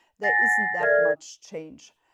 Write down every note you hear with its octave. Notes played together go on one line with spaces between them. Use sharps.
F#5 G#5 A6 A#6 C7
A4 A#4 D5 E5 F6 G#6